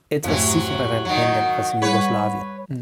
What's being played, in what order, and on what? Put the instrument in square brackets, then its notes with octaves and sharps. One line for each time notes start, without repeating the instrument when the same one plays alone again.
[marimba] F2 G#2 A3 [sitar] C3 F#3
[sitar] D#3 F#3 [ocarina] F#5
[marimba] G3 G#4 [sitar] B4 C#5